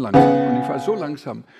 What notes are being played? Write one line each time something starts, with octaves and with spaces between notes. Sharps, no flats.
C#3 B3 F#5